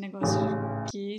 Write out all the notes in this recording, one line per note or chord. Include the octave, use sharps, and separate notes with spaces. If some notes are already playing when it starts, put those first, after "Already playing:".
A1 C#3